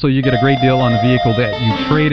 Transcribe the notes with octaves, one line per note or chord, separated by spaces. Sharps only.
D#5
F5
F5
F5
F5
D#5
F5
D#5
F5
D#5
A4
C#4
C4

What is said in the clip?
so you get a great deal on the vehicle that you trade